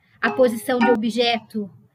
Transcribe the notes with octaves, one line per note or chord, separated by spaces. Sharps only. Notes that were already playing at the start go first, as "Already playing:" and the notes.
G#4 G#5
B3 C#4 G4 G5 A#5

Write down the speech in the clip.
a posição de objeto,